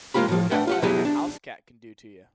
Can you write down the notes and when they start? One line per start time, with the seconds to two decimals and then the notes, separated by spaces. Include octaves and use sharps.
0.14 G#3 A#3 F4 G4 B5
0.28 A2 F3
0.51 A3 D4 B4 F#5 G5
0.67 F4 G4 F#5
0.82 B2 F#3 E4 G4 G#4
1.05 D4